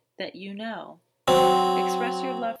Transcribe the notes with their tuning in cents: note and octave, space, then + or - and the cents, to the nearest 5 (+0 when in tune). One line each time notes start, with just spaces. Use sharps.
F#3 +0 C4 +0